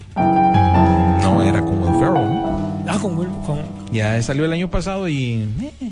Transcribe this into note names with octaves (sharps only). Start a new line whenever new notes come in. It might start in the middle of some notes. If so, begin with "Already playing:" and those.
F#2 C#3 E3 G5
G5
G#5
F#2 C#3 E3 A5
E2 C#3 E3
E2 C#3 E3 G5
F#5
G2 D#3 E5